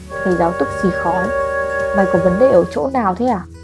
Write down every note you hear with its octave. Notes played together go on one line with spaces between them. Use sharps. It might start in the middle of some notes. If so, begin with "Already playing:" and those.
G3 A#4 C#5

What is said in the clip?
Thầy giáo tức xì khói. Mày có vấn đề ở chỗ nào thế à?